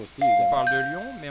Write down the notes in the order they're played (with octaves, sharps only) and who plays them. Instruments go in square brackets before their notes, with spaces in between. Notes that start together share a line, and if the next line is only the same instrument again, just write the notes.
[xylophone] F5
G6